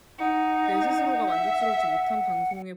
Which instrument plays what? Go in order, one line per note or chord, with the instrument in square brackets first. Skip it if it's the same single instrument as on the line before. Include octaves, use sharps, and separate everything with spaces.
[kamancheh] D#4 [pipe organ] F#5
[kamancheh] E5